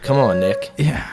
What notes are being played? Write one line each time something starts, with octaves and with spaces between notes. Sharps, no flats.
C#5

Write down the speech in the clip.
Come on, Nick. Yeah.